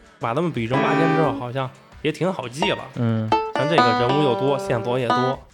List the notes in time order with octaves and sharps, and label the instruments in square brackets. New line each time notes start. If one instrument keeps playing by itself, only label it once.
[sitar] C#3 [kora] A3 E4 [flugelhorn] G4
[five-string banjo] A#5
A4
D4
B3
G3
B3